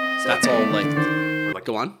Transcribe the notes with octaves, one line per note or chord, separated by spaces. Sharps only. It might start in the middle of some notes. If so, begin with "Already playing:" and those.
Already playing: C4 D#5
B3 D5
G#3
A3
D#3
D3
D#3 C5